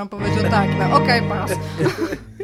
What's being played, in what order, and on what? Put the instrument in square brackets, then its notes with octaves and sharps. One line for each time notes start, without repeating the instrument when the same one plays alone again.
[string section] G1 D#3 A#4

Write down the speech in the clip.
On powiedział tak, tak okej, pas.